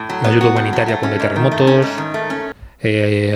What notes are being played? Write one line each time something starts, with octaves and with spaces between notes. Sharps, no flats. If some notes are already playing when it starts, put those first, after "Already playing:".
Already playing: A2
F#3
B3
F#4
A2
F#3
A3
C#4
G#2
D#3
A3
C#4
G#2
D#3
A3
C#4